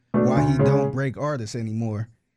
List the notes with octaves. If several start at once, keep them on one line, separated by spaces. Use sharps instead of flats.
B2 A3 D4
D2
C#3 G#3 C#4